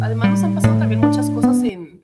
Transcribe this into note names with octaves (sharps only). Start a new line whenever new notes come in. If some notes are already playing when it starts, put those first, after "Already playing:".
Already playing: A2
G3
A2
D4
B3